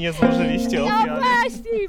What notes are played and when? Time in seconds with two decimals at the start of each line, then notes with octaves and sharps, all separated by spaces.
0.22 A#3 C4